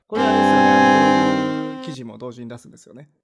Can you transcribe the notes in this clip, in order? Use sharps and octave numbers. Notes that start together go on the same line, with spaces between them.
G2 C4 G#5